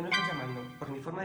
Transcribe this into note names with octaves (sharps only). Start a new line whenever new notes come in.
F#5 C6 D6 G6 B6